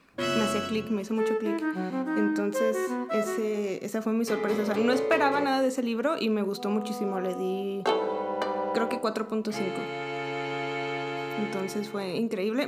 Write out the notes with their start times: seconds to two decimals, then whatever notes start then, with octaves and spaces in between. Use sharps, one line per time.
0.18 F#1 B3 F4 C#5 E5 F#6
1.16 A4
1.44 E4
1.61 D#4
1.75 F#3
1.91 C4
2.05 D#4
2.54 C5
2.73 F#4
2.89 B3
3.09 E5
3.25 F#4
4.27 F2 G#3 G4 E5 G5 G#5
4.48 F#2 B2 G3 G#3 A#3 E4
4.74 A2 C#3 D4
4.93 G#3 B3 F4
5.12 B2 G#3 C5 E5 G5
5.32 F#2 F#3 C#4
6.52 B3
7.86 G#2 E3 G3 A4 B4 C#5
8.42 D5
9.49 C#3 F4 A4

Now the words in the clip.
Me hacía clic, me hizo mucho clic. Entonces, ese, esa fue mi sorpresa. O sea, no esperaba nada de ese libro y me gustó muchísimo. Le di, creo que 4.5. Entonces fue increíble.